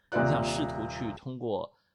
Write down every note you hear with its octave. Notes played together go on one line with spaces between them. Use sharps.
D#1 C3 A#3 F4 D5 F#6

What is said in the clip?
你想试图去通过